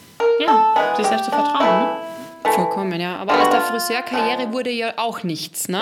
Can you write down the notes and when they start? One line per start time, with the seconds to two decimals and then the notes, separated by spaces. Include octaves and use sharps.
0.20 A#4
0.48 A4
0.76 E3 G#3 B3 G#4
1.04 G4
1.32 D4
1.60 C#3 E3 A3 E4
2.45 E3 A3
3.29 D3 G3 B3 F4
3.40 F#4
3.51 F4
4.13 C#3 F3 G#3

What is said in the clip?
ja, sich selbst zu vertrauen. Ne? Vollkommen, ja. Aber aus der Friseurkarriere wurde ja auch nichts, ne?